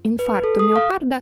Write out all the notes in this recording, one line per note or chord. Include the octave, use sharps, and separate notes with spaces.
B4
A4
D#6
F5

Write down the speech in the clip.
інфаркту міокарда